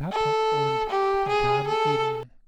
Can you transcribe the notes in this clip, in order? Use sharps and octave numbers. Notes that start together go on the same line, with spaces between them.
A4
G4
G#4
A4